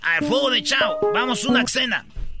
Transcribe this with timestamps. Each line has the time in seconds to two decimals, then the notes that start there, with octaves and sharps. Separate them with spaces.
0.21 D4
0.81 D#5
1.02 G#4
1.49 B3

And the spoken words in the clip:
Al fuego de Chao. Vamos, una cena.